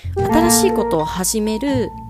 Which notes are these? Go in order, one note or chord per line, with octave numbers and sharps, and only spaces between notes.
G4
A#3 A4
A#4